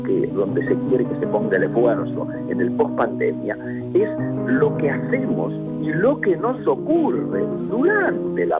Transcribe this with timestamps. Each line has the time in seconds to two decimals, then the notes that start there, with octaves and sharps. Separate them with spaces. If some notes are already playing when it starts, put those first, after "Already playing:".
Already playing: C3 B3
0.11 D#3
0.30 D4
0.49 C3
0.67 B3
0.86 D3
1.05 D4
1.23 G#3
1.41 D3
1.59 D3
1.79 D4
1.96 B2
2.14 D#4
2.34 B3
2.52 B2
2.71 B2
2.89 D#4
3.07 B2
3.25 D#4
3.44 B3
3.63 B2
3.81 B2
3.99 D#4
4.18 C3
4.37 G#3
4.56 D#3
4.74 B3
4.92 C3
5.11 G#3
5.29 D#3
5.47 D#4
5.67 B3
5.84 D#3
6.03 D#3
6.22 D#4
6.40 D3
6.58 G#3
6.77 F3
6.95 B3
7.14 D3
7.32 G#3
7.51 F3
7.69 D#4
7.88 C4
8.06 F3
8.24 F3